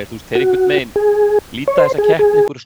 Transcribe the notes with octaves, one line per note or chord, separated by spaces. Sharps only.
F#4
G#4
C#5
C5
G#4
G#4